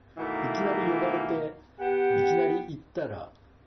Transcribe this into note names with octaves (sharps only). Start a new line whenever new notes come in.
B2 D#3 E3 A3 A#3
B3 G4 F#5 G5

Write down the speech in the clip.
いきなり呼ばれて、うん。いきなり行ったら、